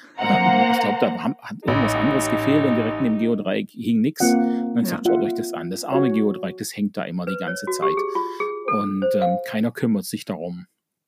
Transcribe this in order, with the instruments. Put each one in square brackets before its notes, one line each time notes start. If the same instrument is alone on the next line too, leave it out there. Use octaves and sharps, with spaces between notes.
[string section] A#3 C5 F#5 A#5
[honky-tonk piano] A1 [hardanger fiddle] D#4 G4
[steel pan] A#3 C4 F4 F#5
F4 E5 F#5
F#4 C#5
[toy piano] B4
C#5
F#4
G4
G#4
F4
G#4
A4
C5
F5